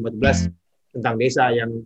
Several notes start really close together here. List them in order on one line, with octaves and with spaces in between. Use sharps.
A3 F2 F3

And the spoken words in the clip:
2014 tentang desa yang